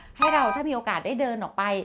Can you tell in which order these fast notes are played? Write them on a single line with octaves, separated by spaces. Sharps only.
D#6 B5 G5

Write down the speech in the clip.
ให้เราถ้ามีโอกาสได้เดินออกไป